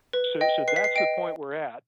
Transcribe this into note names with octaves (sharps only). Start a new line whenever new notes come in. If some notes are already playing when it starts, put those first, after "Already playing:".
B4
D#5 G5
B4 C7
B6
C7
D#5 G5 D7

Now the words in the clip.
so, so that's the point we're at.